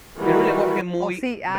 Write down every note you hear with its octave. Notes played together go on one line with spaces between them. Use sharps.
D#3 E3 G3 F#4 B4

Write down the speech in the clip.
En un lenguaje muy sí, ah.